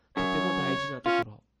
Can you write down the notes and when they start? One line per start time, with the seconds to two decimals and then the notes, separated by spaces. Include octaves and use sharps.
0.17 F#2 C#5
1.06 C#4 F4